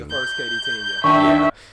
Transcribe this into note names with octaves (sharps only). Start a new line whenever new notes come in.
G6
D#3 D4 E5 G5 C#6